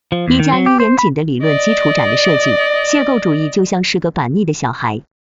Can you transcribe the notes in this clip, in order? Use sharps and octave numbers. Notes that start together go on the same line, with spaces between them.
F3
E2
D#3
F#3
G4
C5
B5
D5 D#5